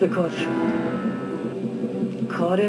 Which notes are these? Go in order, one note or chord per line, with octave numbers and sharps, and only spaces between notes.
C#3
D#3
E2 E3 E4
B2 B3
G#2 G#3
G#2 G#3
F#2 F#3
E4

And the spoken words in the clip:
به کار شد. کار